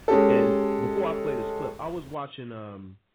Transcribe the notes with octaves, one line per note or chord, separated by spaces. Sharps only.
G#3 C#4 G4 A4